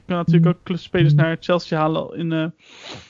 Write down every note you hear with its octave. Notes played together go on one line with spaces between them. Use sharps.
E3
D3